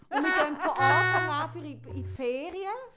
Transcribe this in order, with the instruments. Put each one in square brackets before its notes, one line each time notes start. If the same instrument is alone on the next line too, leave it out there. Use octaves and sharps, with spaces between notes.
[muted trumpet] F#4
[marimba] A#2 [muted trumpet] F#4
[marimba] F#2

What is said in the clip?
wir gehen von Anfang an für in die Ferien.